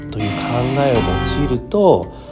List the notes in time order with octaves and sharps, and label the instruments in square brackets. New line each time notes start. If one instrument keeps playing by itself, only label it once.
[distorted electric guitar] C4 D#4 [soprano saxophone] F5
[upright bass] F1 [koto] F#3 [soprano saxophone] G4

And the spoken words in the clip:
という考えを用いると